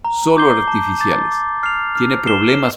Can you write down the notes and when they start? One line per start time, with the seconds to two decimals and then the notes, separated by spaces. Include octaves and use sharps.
0.05 A#5
0.37 D6 G6 C7 G7
0.68 A5
1.00 D6 A6
1.32 D6
1.63 F6 C7 F7
1.95 F6
2.26 C7 E7 G7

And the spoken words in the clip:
solo artificiales. Tiene problemas